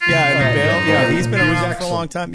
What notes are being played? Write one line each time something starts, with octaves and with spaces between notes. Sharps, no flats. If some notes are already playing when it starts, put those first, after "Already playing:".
Already playing: F4
C#3
C3
A#2 D#4
G#2
F#2
G#2
C3
A#2
A#2
F4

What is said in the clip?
Yeah, in the uh, bail. Yeah. he's been He around for a long time.